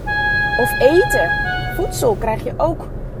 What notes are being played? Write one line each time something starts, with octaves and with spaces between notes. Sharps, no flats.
G#5
F#5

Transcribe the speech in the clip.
of eten, voedsel krijg je ook